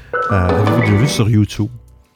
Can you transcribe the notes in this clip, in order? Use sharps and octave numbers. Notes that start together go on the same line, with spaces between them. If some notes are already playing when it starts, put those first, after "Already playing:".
B4 E6 F#6
A#3 D6
B3 C#4 G#4
A2 E3 D5
F#4 B6 C#7
G3 A#3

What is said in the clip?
Euh, Avez-vous déjà vu sur YouTube?